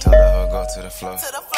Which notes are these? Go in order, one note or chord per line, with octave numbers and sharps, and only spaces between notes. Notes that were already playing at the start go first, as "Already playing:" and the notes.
D#5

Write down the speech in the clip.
Told hoe go to the floor.